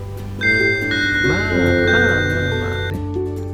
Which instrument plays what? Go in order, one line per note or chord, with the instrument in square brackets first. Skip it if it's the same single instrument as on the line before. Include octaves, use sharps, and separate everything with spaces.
[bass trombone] A2 [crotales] G6 C7
[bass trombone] B1 [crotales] F#6 A#6
[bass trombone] F2
[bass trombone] B2 [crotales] G6